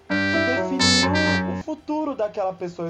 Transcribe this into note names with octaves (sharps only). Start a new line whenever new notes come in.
G2 G4
E4
F#3
F#2 A4
F#2
G4
F#2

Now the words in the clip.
que definiu o futuro daquela pessoa.